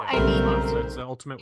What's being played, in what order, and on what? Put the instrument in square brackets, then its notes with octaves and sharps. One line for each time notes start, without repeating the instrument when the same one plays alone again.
[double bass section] B1 [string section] C#3 C4 [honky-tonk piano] G3 A3 [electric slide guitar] A#4